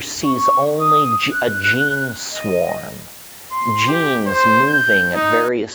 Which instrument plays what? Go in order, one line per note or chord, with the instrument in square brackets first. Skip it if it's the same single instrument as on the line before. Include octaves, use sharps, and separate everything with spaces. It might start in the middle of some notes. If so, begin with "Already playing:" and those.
[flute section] C#6
D#6
F#6
D#5
[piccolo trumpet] C6
G4
C5
G6
D#4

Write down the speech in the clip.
sees only a gene swarm, genes moving at various